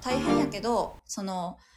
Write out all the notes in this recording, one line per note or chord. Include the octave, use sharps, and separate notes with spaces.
D#2
D3 G3 A#3 D4